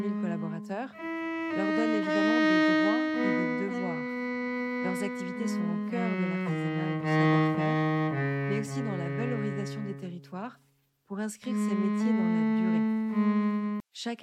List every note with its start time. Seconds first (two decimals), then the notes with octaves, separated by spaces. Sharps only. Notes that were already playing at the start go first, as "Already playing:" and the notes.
Already playing: G#3
0.96 E4
1.51 D#4
2.07 D#4
3.17 B3
3.73 B3
5.38 G#3
5.93 F#3
6.48 D#3
7.04 D#3
7.58 D#3
8.15 C#3
8.69 C#3
11.45 G#3
12.00 A3
13.11 G#3